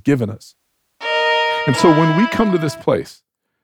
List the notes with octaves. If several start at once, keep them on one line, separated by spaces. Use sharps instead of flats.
A#4 D#5
E4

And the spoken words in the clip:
given us. And so when we come to this place,